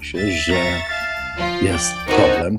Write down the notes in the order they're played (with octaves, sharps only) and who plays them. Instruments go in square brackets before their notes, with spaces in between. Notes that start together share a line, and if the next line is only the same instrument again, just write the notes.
[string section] E5 A6
[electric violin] A#5 C#6
F5 A5
[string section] F3 F4
[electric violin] D5 [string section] G5
[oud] C4 D4 A#4 [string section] D#4 F#4 A4 [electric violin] C#5 C#6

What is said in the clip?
się, że jest problem,